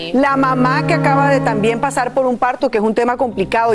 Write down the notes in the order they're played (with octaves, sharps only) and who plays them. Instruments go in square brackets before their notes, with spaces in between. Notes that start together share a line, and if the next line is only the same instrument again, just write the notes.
[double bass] D#3 C#4